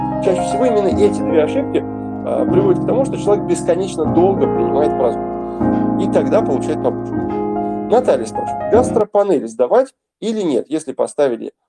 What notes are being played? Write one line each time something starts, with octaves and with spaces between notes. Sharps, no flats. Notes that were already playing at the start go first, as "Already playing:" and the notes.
Already playing: C2 C3 D#3 C4 G#5 A#5
D#5
C5
F5
F5
D#5
F5
G#1 G#2 G#3 C4
C5
A#4
D#4
C2 C3 D#3 C4 F4
F4
A#1 A#2 G#3 C4
A#4
G#4
F4
F4
F4
A#1 A#2 G#3 C4 D#4
F4
D#4
G#1 G#2 G#3 F4
G#4
F5
G#5
F5
D#5
A#1 G#2 F3 C5